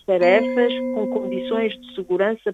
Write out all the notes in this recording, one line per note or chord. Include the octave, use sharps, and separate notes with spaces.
B3 C5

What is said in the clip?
tarefas com condições de segurança